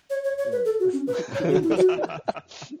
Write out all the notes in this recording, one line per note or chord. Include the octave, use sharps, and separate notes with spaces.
C#5
C#5
C#5
B4
A4
F#4
C#4
B4
C#5
F#4
E4
F#4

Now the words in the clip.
うん。さ